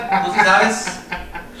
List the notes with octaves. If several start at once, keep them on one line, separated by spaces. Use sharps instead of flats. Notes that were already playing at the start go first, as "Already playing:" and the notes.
G5
G#6
F#5